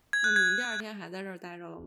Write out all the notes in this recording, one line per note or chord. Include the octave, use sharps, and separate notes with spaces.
G#6
F#6
G#6